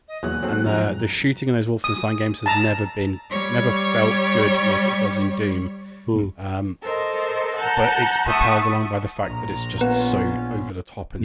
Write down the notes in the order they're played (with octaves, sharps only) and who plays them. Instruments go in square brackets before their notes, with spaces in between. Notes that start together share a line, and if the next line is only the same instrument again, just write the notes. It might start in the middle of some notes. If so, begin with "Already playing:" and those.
[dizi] D#5
[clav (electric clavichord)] E2 B2 F#3 [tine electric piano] A#3 G#4 [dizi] F#6
[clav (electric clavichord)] F#3 C4 A4
[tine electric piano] G2 F3 G#4 [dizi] A#5
[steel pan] D#6
A5 A#5
[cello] G3 C#5
[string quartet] A4 A#4 C5 D#5
F#5 A5 A#5 G6
E5 F#5 A5 C#6 D#6
[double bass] A#1 [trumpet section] A#5
[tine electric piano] B3 F#5 [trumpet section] C#4 F4 [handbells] B4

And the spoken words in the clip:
and the the shooting in those Wolfenstein games has never been never felt good like it does in Doom. Hmm. Um, but it's propelled along by the fact that it's just so over the top and